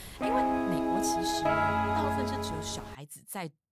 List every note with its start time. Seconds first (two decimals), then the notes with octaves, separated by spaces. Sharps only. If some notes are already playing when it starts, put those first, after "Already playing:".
0.21 C4 E4 G#4 D#5 G#5
1.45 F#2 A3 E4 D#5 F6